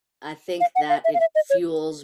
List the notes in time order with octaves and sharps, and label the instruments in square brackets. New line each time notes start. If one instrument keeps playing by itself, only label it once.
[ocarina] F5
F#5
F5
E5
F5
E5
D#5
C#5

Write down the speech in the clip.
I think that it fuels